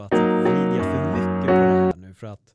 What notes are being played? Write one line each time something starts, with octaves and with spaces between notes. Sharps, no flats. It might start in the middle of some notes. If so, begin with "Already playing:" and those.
F#3 A#3 D#4
F#3
F#2
F#2
F#3 C#4 F#4